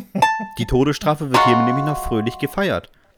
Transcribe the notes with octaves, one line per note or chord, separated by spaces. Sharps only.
A5
F#3 G#3 F4 F#4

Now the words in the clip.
Die Todesstrafe wird hier nämlich noch fröhlich gefeiert.